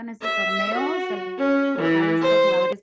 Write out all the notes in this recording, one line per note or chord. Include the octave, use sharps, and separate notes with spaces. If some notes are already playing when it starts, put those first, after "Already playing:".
E5
F#4
C#4
E3
C5